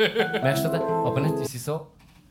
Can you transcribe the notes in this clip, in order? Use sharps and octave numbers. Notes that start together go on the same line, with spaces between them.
E3 F#5
E5
G#3 C4 E4
C5
A4
C5
E3 A4
C5
G#3 C4 E4 G#4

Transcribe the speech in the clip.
merkst du das? Aber dann tun sie so